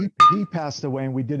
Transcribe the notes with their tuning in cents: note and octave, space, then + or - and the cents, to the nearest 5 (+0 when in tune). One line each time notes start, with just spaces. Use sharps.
D#6 -40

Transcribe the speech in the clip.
he he passed away, and we did